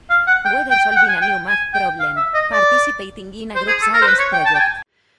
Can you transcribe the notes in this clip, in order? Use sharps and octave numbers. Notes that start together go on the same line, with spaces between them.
F5
F#5
G5
G5
G5
F#5
G#5
G5
G#5
G5
F5
E5
D#5
D5
C5
G#4
A4
A#4
C5
B4
C#5
G5
A5
G5
G#5